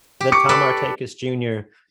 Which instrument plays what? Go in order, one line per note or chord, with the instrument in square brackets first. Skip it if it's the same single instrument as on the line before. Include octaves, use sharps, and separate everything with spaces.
[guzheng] G4
[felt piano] C#6 D6 C#7
[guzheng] A4 B4 D5